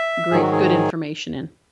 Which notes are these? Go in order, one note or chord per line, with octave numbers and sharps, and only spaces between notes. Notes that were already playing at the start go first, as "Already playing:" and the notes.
Already playing: E5
G#2 D#3 F#3 G#4
F#4
G#4